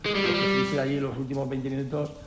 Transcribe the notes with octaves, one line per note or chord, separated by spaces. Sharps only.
G#3
G3
F3
G3